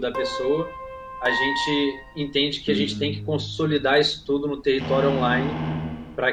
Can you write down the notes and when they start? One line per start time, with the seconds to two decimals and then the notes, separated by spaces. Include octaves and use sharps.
0.15 C5
1.25 A#5
2.68 G#2
4.80 D#2 B3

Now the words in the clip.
da pessoa, a gente entende que a gente tem que consolidar isso tudo no território online para